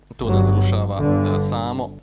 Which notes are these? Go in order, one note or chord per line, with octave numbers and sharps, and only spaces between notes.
G1 G2 F#3
G1 G2 D3